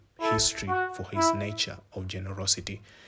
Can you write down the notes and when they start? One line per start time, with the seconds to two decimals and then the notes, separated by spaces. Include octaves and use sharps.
0.20 E4 A4
0.68 F#4
1.16 E4